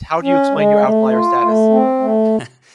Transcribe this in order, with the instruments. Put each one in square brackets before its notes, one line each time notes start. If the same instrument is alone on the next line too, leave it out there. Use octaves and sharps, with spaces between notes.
[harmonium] C#4
G#3
A3
F4
A3
C4
A3